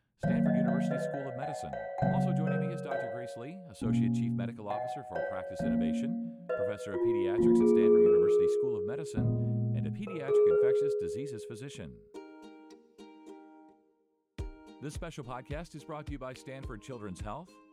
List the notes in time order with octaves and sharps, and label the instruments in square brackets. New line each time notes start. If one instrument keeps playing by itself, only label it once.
[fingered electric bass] D#3 F#3 A#3 [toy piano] C#5 F5
[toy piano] D#5 F#5
C#5 F5
B4 D#5
C#5 F5
D#5 F#5
C#5 F5
F#5
[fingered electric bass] C#3 F#3 B3 [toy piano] C#5 F5
[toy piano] A#4 C#5
C#5 F5
[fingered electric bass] B2 A#3 C#4
[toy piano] D#5 F#5
C#5 F5
[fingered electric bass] F3 A#3 C#4 [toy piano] C#5 F5
[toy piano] B4 D#5
F4
[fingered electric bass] F3 A#3 C#4 [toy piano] F4
[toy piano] G#4
G#4
G#4
A#4
G#4
[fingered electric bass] A#2 G#3 B3
[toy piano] A#4
G#4
B4